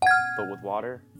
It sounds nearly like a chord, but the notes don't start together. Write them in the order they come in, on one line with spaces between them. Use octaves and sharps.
F#5 G#6 F6